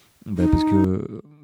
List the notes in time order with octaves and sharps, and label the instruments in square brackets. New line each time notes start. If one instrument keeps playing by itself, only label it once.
[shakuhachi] D#4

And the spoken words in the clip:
bah, parce que